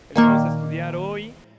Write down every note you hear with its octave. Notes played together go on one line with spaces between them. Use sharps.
A#2 D#3 A#3